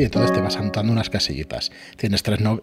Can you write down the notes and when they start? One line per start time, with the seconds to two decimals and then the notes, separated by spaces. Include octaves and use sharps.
0.15 F#3 C#4 C#5 D#5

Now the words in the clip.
y entonces te vas anotando unas casillitas. Tienes tres,